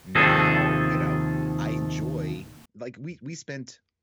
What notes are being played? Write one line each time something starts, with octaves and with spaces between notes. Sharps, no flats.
D#2 C3 D#3 F3 G#4 A4